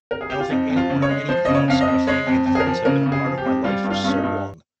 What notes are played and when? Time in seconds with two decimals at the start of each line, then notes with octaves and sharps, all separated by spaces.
0.11 A#4
0.21 G#4
0.30 G4
0.40 F4
0.50 F2 D#4
0.70 F2
0.76 F4
0.90 C#3
1.02 C#5
1.09 G#3
1.28 F3 C5
1.45 C#3 D#5
1.55 C#5
1.68 F2 F5
1.81 D#5
1.88 F2
2.07 G#3 C#5
2.27 F2
2.46 F2
2.55 G#4
2.60 A#4
2.66 F3
2.85 C#3 A#4
3.06 C#3
3.12 G#4
3.25 F3
3.38 G4
3.45 F2
3.64 G3 F4
3.84 G2
3.90 F4
4.04 G2 C#4
4.17 D#4
4.24 G2